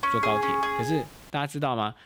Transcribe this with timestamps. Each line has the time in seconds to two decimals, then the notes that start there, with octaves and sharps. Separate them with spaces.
0.03 C#4
0.23 G#4
0.43 C#4
0.63 G#4